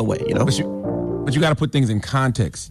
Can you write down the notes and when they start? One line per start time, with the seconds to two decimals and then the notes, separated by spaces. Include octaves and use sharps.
0.09 G4
0.20 A#4
0.32 G2 G3 D4 C5
0.59 C5
0.84 A#1 A#2 A#3 D4 D5
1.10 G4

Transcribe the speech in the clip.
away. You know? But you, but you got to put things in context.